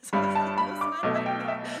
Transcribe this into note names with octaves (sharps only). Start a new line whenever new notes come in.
G1 G2 G3 B5
A5
B5
D6
B1 B2 A3
E5
G5
E5